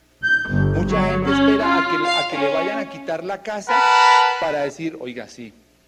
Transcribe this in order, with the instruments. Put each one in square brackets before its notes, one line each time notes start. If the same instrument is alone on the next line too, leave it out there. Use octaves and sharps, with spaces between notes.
[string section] G6
G1
F#3
C#4
F4
F5
C#4
[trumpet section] A#4 B4 F#5 A5 B5